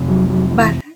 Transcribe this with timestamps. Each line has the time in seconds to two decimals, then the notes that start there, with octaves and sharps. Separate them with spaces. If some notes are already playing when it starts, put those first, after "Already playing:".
Already playing: F2 C3
0.08 F#3
0.29 F#3
0.51 F3
0.59 E3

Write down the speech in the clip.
Bà